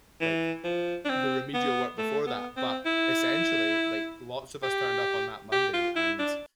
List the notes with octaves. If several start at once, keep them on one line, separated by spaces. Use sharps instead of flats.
E3
F3
D4
C4
B3
A3
B3
C4
E4
G4
G4
F4
E4
D4